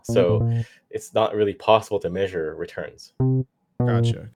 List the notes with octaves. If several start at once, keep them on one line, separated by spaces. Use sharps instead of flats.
A#2
B2
A2
A#2
C3
B2
A#2